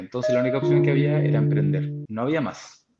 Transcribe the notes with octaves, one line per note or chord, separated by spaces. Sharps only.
D#5
D3 F4